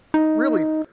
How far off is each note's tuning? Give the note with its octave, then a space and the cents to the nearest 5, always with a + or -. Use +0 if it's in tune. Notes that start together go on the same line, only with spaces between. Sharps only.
D#4 +5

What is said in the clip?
really